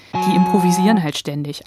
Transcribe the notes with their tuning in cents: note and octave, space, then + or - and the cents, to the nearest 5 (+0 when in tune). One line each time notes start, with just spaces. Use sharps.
F#3 -20 G#5 +35